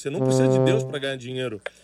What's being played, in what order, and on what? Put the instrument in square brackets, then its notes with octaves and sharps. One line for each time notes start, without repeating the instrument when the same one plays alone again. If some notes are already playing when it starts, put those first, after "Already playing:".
[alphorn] C3